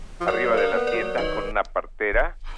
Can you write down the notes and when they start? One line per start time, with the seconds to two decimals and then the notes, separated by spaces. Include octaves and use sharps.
0.21 F3
0.27 F#3 A#4 D5
0.50 A#3
0.57 A#4 D5
0.73 B3
0.87 A#4 D5
0.95 F#3
1.18 D#3 B4 D#5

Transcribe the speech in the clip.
arriba de la tienda, con una partera,